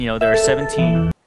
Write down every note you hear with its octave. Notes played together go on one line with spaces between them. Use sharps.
E5
A4
A4
E3
E2